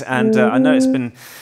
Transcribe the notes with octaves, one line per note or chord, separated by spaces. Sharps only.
A3
C4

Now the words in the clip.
And uh, I know it's been